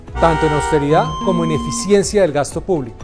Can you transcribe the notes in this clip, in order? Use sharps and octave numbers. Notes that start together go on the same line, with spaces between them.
B1 G4 A#4 F#5
D#3 C6
A#3